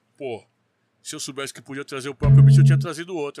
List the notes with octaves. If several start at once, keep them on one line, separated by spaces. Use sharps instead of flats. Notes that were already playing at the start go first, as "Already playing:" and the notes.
C#3 A3